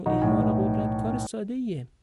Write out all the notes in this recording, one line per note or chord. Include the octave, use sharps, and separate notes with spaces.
B1 D#4 F#4
A2
E3